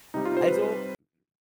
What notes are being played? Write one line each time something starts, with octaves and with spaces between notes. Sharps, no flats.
C3 G3 D#4
F4
C5
B4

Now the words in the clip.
Also,